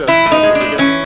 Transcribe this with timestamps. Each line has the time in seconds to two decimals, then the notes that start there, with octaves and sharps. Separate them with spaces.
0.07 E3 E4
0.26 A2
0.32 D#4
0.43 G#3
0.55 D4
0.61 A2
0.78 E3 C#4